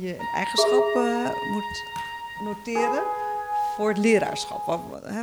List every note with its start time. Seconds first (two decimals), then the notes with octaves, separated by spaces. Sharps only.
0.19 A#5
0.58 G#4 E5
2.75 G#4 B4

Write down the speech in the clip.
je een eigenschap eh, moet noteren voor het leraarschap. Waar, hè,